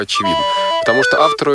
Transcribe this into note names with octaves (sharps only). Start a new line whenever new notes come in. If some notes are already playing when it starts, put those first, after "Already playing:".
D6
E5 B5
D5
D5
E5
D5 A6
B4 F#6
A4 D6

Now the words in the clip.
очевидно. Потому что автору